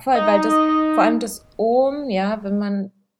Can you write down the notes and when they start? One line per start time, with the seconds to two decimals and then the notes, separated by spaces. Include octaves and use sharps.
0.15 D#4 D#5
0.49 D#5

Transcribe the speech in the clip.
voll, weil das, vor allem das Ohm, ja, wenn man